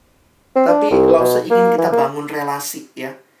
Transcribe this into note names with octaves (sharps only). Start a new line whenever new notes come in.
C4
D4
C2
B2
A#3
E3
A#3